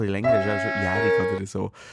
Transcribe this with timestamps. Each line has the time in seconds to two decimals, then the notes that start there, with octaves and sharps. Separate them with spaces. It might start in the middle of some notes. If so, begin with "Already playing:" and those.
0.24 C#4 E5
0.95 A#4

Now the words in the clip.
bisschen länger, das ist auch schon jährig oder so,